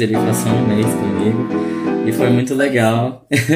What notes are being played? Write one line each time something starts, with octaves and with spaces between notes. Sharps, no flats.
B2 F#3 A#3 D#4 F#4
F2 D3 G3 B3 E4
F2 D3 G3 B3 E4
G#2 E3 G#3 B3
G#2 E3 G#3 B3
E3 G3 B3 D4 G4
E3 G3 B3 D4 G4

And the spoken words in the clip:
Ele passou um mês comigo. E foi muito legal.